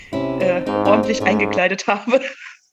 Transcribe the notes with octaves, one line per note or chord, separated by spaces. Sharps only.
C3 C#4 E4
C4 D#4
G#2 C4 D#4
C4 D#4
C4 D#4
D#4
G#2 A3 C#4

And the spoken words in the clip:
äh, ordentlich eingekleidet habe.